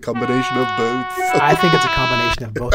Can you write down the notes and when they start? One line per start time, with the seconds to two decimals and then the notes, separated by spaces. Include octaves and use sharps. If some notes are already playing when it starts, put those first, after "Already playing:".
0.16 F#4
1.29 E4
1.59 F#4
1.87 E4